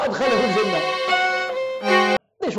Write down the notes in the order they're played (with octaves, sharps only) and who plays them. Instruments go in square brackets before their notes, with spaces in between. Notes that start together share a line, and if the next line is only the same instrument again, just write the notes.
[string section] F#4 C5
[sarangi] F#5
C5
[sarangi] G#3 [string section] F#4 C5 G5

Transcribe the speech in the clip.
وأدخله الجنة ليش